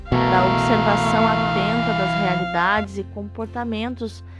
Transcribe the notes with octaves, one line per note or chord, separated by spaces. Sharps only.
B2 E3 A3 A#4 F5